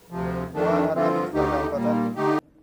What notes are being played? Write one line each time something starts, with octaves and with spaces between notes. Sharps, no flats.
D2 C3 F3
F2 D#3 A3 D4
G2 D3 F3 C4 F4
D2 D3 A3 D#4 G4
A#2 G3 A#3
D3 A3 D#4 G4